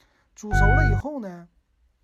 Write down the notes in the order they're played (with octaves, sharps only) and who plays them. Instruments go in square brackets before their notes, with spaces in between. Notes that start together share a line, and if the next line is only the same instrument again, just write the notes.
[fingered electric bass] G1 [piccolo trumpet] F#5